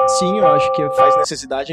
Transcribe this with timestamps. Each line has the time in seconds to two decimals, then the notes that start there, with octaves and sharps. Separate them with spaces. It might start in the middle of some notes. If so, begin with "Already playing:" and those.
Already playing: C5 G5 D6
0.42 C5 G5 D6
0.98 C5 G5 D6